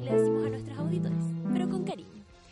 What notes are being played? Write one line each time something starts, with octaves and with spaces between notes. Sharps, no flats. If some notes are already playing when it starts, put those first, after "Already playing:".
Already playing: B2
A3 E4 A4
A2
E3 G3
E3
G3 B3